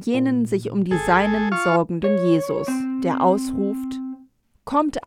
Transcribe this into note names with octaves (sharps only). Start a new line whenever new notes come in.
A#2
G#1 G#4 A4
F4 F5 C#6
C#5
C4